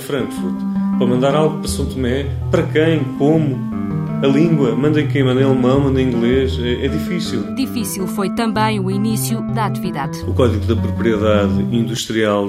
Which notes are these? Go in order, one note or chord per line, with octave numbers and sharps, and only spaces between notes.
C4
G3
G3
G3
C4
D#3
G3
G3
E2
E2
E2
B2
B2
B2
B2
C4
A3
B2
A3
G2
D#3
A3
A3
D#3
C4
B2
B2
B2
A3
B2
E2
D#3
F#3
E2
D#3
E2
A3
A3
G2
A3
G2
E3
A3
A3
C4
B2
B2
C4
C3
A3
C3
A3
E3
E3
F#2
F#2
F#2
F#3
F#3
F#2
G3
C3
C3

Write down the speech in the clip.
Frankfurt para mandar algo para São Tomé, para quem, como, a língua, mandem quem? Mandem alemão, mandem inglês, é, é, difícil. Difícil foi também o início da atividade. O Código da Propriedade Industrial